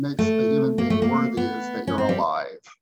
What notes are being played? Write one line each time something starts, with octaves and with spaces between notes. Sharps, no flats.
A3
A#3
A3
A#3
B3
C#4
C4
G3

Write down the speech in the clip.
makes a human being worthy is that you're alive,